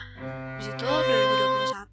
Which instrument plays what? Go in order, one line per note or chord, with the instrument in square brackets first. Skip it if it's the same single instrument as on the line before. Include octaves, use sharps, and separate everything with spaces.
[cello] C3
[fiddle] C5